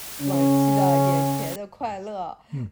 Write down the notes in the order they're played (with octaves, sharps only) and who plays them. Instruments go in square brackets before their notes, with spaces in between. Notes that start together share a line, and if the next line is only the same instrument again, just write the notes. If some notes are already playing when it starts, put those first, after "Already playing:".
[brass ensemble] C#3 C#4